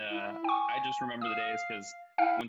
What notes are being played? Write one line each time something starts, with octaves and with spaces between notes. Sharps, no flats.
E4
G5 G#5 C#6
F5 D#6
E4 F5 G5 F6